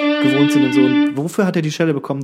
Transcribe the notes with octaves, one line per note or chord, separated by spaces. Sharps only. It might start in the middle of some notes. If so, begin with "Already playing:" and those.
Already playing: D4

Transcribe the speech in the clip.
gewohnt sind und so. Und wofür hat er die Schelle bekommen?